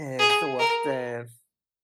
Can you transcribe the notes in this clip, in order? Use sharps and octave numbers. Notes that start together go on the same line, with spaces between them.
G#4
A#4